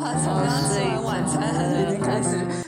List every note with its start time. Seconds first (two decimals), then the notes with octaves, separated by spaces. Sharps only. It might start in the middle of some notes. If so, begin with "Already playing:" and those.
Already playing: D3
0.13 D#2
0.37 C#3
0.61 C#2
0.84 C3
1.07 E2
1.31 D3
1.54 D#2
1.78 G3
2.01 B2
2.25 F3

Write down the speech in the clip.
他从刚吃完晚餐，他就已经开始